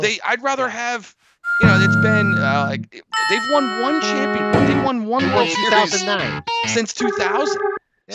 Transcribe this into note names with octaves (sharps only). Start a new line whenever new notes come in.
F6
A2 D#3 F#3
A5 E6 A#6
F#4
G#3
A#1 F#2
G2
E3
B4
F#4
D2
A#4
A2
G4 G#4